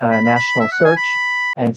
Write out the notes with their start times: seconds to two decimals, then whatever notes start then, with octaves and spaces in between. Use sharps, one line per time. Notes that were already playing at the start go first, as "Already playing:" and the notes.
0.11 B5
0.24 B5
0.35 B5
0.47 B5
0.60 E5
0.72 F#5
0.85 G#5
0.97 B5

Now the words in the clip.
a national search. And